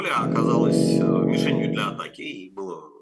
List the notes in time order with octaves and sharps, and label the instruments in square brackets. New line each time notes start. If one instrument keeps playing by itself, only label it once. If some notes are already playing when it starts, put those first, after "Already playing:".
[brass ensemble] F#1 C2 E3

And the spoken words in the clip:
ли оказалось э, мишенью для атаки и было